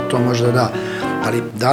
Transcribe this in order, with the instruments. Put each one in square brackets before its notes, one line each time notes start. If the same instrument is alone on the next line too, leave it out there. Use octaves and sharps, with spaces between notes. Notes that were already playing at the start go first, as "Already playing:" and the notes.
Already playing: [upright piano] F#3 D4 D5
A#2
A2
F#3
D#3 C4 C5
A#3 A#4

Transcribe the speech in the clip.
to može da da. Ali da